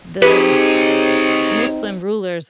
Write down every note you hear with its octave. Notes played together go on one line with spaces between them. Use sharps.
C4 D#4 G4 G#4 B4 C#5 D#5